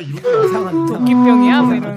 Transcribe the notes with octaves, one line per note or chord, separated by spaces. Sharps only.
B4
A4
F#4
E4
B3